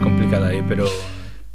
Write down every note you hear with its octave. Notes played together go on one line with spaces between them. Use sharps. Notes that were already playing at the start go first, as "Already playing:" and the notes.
Already playing: G2 D3 F3 G3 C4
G3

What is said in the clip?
complicada ahí, pero...